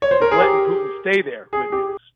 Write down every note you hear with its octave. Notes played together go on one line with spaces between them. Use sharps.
C#5
C5
A#4
G#4
G4
G#4
G4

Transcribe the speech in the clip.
is letting Putin stay there with nukes